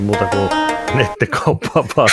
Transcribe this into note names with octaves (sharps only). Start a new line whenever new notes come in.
A#3
C#4
D#4
A#3
G#3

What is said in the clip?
muuta kuin nettikauppaa